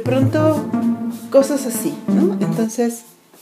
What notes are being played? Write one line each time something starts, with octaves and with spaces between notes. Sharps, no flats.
A#2
A2
F3
A3
A#3
A3
A3
G3
E3